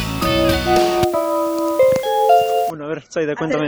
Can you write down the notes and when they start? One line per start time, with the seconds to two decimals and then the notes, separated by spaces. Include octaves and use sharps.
0.21 E4 C#5 D#5 D#6
0.65 F4 D#5 F#5
1.13 E4 D5 B5 D#6
1.79 C5
2.03 A4 C5 G#5
2.29 F5